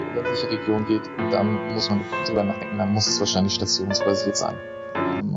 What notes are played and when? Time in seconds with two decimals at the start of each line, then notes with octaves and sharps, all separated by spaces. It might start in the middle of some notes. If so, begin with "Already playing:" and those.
Already playing: F#2 D3 F3
0.25 B4
1.18 A2 F3
2.12 C5
3.07 A#2 F3
3.90 D5
4.01 C#5
4.95 F#2 D3 F3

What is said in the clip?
ländliche Region geht, dann muss man drüber nachdenken, dann muss es wahrscheinlich stationsbasiert sein. Ähm,